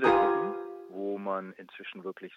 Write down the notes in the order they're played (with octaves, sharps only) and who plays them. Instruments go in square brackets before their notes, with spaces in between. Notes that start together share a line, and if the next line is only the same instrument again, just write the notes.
[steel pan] F4 G4 B4 G#5 A#5 D#6